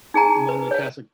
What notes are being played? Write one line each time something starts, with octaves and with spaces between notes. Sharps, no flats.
D#4 G#4 G#5 A#5
B4
C#5 F5